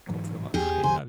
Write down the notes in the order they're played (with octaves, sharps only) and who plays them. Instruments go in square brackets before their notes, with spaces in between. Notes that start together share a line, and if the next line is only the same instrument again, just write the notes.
[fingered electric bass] G#2 E3 F#3
[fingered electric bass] E2 [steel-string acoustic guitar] G4 G#4
[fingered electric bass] D#1 F#2 C#3 [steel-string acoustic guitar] C5 [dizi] G#5